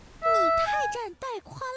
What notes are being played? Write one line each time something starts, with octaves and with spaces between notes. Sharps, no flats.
E5
G#5